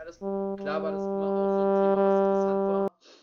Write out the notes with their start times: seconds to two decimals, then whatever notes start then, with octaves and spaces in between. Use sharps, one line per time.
0.22 G3
0.58 G3
1.96 G3